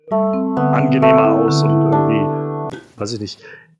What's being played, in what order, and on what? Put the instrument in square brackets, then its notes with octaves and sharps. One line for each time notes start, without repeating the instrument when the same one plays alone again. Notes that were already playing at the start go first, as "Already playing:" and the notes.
[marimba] G3 [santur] A3
[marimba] C4
[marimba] D3 [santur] B3
[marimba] C4
[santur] A3 [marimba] C4
[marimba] E4
D3
E4
[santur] D4 [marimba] G4